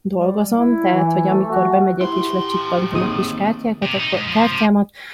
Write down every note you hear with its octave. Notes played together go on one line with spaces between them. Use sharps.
G3
E4
E3
A3
F#4
A2 E4 G4 C6
D#3 A#3 C4 D#4 G#4 D#6
C3
D#4
G#2
F3
C3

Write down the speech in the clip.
dolgozom, tehát, hogy amikor bemegyek és lecsippantom a kis kártyákat, akkor, kártyámat,